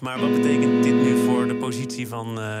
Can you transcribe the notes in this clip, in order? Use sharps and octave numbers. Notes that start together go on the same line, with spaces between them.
A#2 G#3 B3